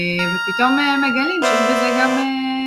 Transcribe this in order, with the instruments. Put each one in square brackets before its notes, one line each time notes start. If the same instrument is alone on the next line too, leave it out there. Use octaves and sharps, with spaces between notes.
[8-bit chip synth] A#5 [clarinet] F6
[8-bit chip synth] B3 C5 D5 [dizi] E5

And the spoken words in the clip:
ופתאום מגלים שיש בזה גם